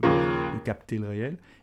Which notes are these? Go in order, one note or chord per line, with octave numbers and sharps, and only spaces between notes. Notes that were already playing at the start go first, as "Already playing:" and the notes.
D#2 C#3 F3 A#3